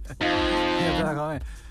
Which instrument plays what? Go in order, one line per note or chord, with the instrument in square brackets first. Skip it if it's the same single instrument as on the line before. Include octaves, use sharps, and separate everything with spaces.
[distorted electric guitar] F2 [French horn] F3 [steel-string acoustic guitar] D#4 F5